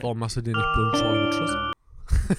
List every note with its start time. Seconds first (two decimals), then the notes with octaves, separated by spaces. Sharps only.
0.54 D#3 D6 F6 F7
0.94 A2 D4 G7
1.14 D7
1.49 C#2 F#6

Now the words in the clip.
Warum machst du dir nicht Birnenschorle mit Schuss?